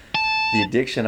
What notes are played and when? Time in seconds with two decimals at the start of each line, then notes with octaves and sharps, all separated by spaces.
0.15 A5